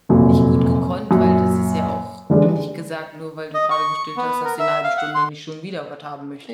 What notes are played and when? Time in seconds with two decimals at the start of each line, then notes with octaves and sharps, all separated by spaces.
0.09 F1 F#2 A#2 A#3
1.11 F#2 A#2
2.30 D3 E3 G3 G#3 D4
3.54 D#5
3.71 C#6
4.17 B3
4.45 A#4
4.59 E5
4.84 F5
4.97 F#5
5.15 C6